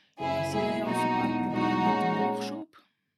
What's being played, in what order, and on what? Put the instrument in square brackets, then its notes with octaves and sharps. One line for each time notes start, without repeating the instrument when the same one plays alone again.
[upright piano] F#1 F#2 C#3 [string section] E4 G#4
[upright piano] B2 F#3 A#3 [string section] E4 G#4
[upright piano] B2 F#3 A#3 [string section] D#4 F#4
[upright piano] E1 E2 B2
[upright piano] E1 E2 B2 [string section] D#4 F#4
[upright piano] A#2 G#3 C#4 G#4
A#2 G#3 C#4 G#4